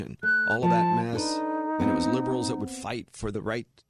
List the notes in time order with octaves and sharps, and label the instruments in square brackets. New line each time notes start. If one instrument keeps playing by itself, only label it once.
[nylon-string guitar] A3 [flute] F#6
[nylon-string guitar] F3 [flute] A5
[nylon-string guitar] D4 A4 B4 [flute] D#4
[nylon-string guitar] B3 C4